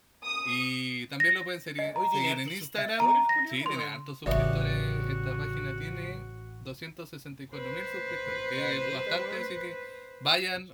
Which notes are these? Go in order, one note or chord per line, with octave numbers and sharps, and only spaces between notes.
D#6
A#6
D#5
A#5
E7
F#7
E5
A#5
A#6
C6
A1 C#3 G3 B3 F#4 D5 E5
B4 C5